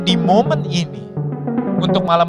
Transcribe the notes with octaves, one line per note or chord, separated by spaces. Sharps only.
A#3
G3
F#3
D3
D3
B3
A#3
B3
G3
E3
F#3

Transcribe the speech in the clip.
di momen ini untuk malah